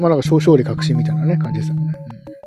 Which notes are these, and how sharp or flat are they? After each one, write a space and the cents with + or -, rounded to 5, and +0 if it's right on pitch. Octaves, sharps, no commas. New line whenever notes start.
D#3 -25
D#3 +10
D#3 +10